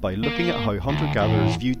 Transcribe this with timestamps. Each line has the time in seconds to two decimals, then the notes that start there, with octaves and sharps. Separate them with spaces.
0.23 A#3
0.89 D2
1.20 E2 A2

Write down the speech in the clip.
by looking at how hunter gatherers viewed